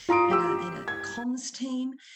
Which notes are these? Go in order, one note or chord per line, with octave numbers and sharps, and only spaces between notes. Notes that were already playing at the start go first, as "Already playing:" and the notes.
F4 A#5 D#6 D7
G4 E6
G#6